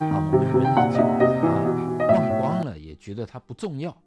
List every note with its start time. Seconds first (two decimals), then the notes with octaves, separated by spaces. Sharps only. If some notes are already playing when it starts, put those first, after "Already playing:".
Already playing: D#3 G5
0.11 D#3
0.33 C3
0.54 C3
0.65 G5
0.77 A#2 F#5
0.95 D#5
0.98 A#2 E5
1.20 C3 D#5
1.43 E3
1.65 B2
1.87 B2
2.00 D#5
2.08 A2 E5
2.30 A2